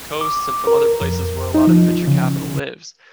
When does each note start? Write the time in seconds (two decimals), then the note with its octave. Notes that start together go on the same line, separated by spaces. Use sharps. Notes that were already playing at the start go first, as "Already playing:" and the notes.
0.21 D6
0.67 A#4
1.01 F2
1.55 D#4
1.67 F3
2.07 C#3